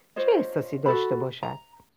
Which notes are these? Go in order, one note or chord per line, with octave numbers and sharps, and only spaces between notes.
F4 C5 C#5 D#5
F#4 A4 B5
A#5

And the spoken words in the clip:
چه احساسی داشته باشد؟